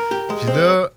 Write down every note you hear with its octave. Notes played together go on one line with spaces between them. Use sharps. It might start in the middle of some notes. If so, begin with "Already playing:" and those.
Already playing: A#4
G4
G#3
C4